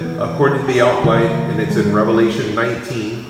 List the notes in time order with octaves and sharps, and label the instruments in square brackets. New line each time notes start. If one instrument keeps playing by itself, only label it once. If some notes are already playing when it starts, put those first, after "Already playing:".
[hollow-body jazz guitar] E3 B3
G4
[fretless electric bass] C#3 E3 F3 [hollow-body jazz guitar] A#3 A#4
[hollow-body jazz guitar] G#3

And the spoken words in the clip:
according to the outline, and it's in Revelation 19,